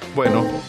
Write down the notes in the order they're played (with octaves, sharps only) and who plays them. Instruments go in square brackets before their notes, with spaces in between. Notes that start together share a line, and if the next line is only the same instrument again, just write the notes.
[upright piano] D#3 [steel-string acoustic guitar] C4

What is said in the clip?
bueno,